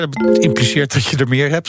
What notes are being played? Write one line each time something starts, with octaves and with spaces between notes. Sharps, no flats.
A3 F4 G#4 C5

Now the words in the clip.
Dat impliceert dat je er meer hebt.